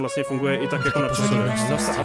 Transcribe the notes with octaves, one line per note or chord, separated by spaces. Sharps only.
C#5
C#3
F#3
B4
F6
D5
G#3
A3
C#2